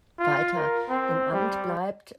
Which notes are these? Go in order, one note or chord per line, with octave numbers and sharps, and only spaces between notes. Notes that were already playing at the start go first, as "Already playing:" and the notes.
F4
A#4
C4
G3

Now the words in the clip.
weiter im Amt bleibt.